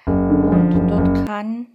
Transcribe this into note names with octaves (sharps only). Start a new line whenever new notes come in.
F#1
D3
F3
F#1
F#1